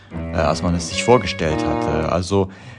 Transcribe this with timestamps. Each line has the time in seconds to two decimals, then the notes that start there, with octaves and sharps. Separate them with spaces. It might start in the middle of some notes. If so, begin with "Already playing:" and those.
0.11 E2
0.91 G2 C#5
1.49 A#2 D#4